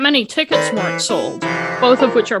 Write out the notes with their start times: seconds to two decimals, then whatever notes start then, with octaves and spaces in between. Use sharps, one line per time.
0.52 D#3 C4 A4 B4 D5
0.77 E3
1.09 B3 E4
1.42 F2 C3 E3 E4
1.99 F4 A#4 A#5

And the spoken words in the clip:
many tickets weren't sold, both of which are